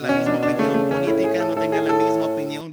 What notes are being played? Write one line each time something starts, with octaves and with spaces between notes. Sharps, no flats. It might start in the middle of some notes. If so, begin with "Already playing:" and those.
Already playing: B2
C#4
D4
D4
C#3 A3
A3
C#4
A2 E4
G#4
A4
A2 A4
G#4
A4